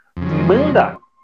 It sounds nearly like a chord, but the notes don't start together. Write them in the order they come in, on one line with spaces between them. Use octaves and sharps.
F2 C#3 F#3 F3 G#3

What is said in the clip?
manda